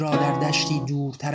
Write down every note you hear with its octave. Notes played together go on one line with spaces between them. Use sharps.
C#2 E3 C#4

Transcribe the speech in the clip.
را در دشتی دورتر